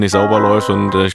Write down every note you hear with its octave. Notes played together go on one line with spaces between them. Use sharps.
C#4 D#5
C4 B4
C5